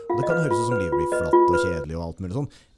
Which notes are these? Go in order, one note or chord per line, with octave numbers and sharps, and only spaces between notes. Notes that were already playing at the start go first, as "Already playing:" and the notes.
Already playing: A#4
F4 F5
D#5
B4 F5
F4
B4
F4
B4 D#5
F4
B4